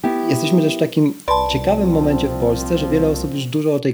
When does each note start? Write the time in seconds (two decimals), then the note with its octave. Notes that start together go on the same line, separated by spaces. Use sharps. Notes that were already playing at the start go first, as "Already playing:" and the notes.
0.04 B3 E4 G4
1.28 C2 B4 D5 A5 B5 C6
1.77 A#2 F3 C4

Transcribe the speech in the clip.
jesteśmy też w takim ciekawym momencie w Polsce, że wiele osób już dużo o tej